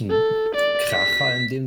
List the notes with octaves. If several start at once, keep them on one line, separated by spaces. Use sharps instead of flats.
A4
D5
B6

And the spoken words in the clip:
einem Kracher in dem